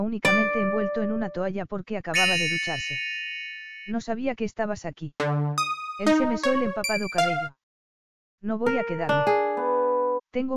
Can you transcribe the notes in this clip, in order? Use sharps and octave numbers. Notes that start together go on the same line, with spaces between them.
D5
A6 A#6 C#7 D#7 F7 F#7
D3
D#6
D#4
C#5
D7
F5
A#4
D4
G#4
B3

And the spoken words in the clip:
únicamente envuelto en una toalla porque acababa de ducharse. No sabía que estabas aquí. Él se mesó el empapado cabello. No voy a quedarme. Tengo